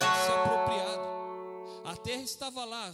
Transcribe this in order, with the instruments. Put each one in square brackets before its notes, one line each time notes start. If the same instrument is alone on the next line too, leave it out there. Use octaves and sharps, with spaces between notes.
[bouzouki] F#3 A3 C#5 F#5